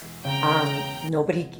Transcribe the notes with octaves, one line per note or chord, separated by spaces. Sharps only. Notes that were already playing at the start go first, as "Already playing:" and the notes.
C#3 G5 A#5